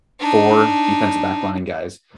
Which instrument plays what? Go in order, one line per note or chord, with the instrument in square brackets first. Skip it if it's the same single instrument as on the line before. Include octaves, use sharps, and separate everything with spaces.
[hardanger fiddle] D4 D#4